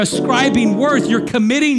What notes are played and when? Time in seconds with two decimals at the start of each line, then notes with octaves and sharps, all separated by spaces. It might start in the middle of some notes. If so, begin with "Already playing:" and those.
0.12 D3 F#3 A3 B3 D4 F4
0.38 C#4
0.65 D#4
0.86 D#4
0.91 D3 F#3 A3 D4 E4 F4
1.10 E4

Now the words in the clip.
ascribing worth, you're committing